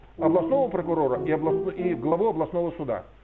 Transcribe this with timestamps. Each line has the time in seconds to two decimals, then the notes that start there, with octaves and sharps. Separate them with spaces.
0.16 G2 D#3 E4
0.49 A2 E3
0.80 G2 E3
1.12 F2 C#3 E3 F#4
1.44 A2 E3 G4
1.76 A2 F3 F4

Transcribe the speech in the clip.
областного прокурора и, областно- и главу областного суда.